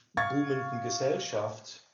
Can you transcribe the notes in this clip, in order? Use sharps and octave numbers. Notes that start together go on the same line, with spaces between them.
F5 C#6 G#6 A6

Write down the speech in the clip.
boomenden Gesellschaft